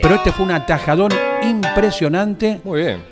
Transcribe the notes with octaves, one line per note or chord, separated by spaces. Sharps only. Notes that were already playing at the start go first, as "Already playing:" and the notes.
D#4 F#4
F4
B3 C#4
G3 D4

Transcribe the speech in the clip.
Pero este fue un atajadón impresionante Muy bien.